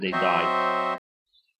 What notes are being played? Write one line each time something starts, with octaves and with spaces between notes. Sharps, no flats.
F#3 C4 C5 C#5 D#5 E5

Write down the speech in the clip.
they died.